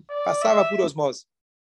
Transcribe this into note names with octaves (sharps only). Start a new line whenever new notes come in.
D5
E5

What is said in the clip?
Passava por osmose.